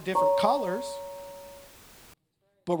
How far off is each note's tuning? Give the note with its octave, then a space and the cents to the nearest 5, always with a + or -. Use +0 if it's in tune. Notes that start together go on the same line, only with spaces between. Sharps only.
C#5 +20 A#5 +0 C#6 -15